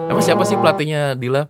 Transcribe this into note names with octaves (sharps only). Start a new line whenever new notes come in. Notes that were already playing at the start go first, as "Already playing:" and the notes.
Already playing: E3
A#2 G#3
G3
A#2 G#3
G#3
A#2 G3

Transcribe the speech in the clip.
Emang siapa sih pelatihnya Dila?